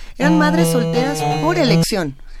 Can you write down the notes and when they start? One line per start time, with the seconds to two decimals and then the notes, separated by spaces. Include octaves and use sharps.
0.21 F3
0.58 E3
0.94 D#3
1.20 D3
1.30 D#3
1.67 E3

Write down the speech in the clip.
eran madres solteras por elección.